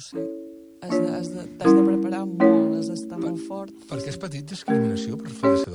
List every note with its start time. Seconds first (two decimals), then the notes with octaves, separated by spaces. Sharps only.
0.12 C#4 E4 A4 C#5
0.88 E3 A#3 D4 F4 C#5
1.64 G3 C#4 E4 A#4
2.40 A3 C#4 E4 A#4 C#5
3.16 C#4 E4 G4
3.92 C#4 G4 C#5
4.68 A3 C#4 G4 A#4
5.43 C#4 G4 C#5